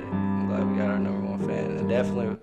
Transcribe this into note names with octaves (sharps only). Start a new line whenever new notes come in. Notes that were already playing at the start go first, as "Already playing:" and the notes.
Already playing: G2 G3 C4 G4
G2
G3 C4
G2
D#3 G3 A#3
G2